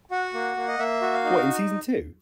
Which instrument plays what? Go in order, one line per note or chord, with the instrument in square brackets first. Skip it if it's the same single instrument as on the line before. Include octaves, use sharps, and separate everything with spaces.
[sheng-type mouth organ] F#4 F#5
A#3
A#3
D#5
A#3 E5
F#4
F5
D#4